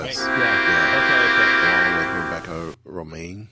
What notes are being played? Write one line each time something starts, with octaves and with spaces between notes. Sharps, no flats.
A#3 C4 E4 F#4 G4